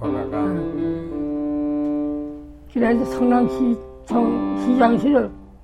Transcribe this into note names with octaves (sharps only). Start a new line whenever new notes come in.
D3
C3
D3
E3
D3
E3
D3
C3
E2
G2